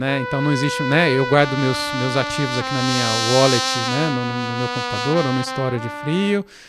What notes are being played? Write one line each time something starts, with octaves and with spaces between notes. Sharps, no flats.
B4
D4
C4
B3
C4
C4
D4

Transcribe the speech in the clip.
né? Então não existe, né? Eu guardo meus, meus ativos aqui na minha wallet, né? No, no, no meu computador ou no Storage Frio.